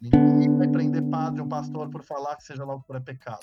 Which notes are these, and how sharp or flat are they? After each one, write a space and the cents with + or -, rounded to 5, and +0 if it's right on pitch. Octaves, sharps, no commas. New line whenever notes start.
D3 +15 B3 +0 D4 -35